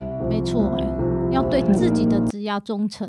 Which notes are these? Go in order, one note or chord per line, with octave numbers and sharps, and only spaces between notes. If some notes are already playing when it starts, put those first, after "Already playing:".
Already playing: C2
C3 F3
C2
C3 F3
A#1
A#2 A#3 D#4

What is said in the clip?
没错，哎，要对自己的职业忠诚。